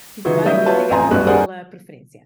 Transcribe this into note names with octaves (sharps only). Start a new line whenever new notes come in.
C#3 E3 D#4 F4 F#4
F#3 G3 D#5 E5 G6
F4 F#4 B4 C#5 F5 A5
A1 F2 G#5 A#5 C6
B1 F#2 B2 G3 F#4 F#6
G#4 A#4 C5 D5 F#5 G#5